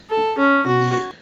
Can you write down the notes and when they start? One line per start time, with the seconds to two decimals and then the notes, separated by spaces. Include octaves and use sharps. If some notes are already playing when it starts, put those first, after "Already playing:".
0.10 A4
0.38 C#4
0.66 F#4